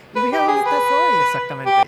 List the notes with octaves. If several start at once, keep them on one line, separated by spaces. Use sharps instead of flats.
B4
G4
G#4
B4
G4